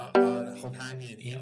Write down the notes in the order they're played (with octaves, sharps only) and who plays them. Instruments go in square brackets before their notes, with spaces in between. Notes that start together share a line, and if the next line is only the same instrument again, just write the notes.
[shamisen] G3 B3